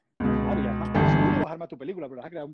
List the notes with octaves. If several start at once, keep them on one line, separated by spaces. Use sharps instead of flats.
C#2 B2
G1 G2 E3 A4